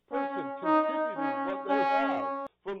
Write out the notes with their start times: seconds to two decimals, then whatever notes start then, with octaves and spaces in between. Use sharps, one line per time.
0.13 C#4
0.64 D#4
1.17 C#4
1.69 C#4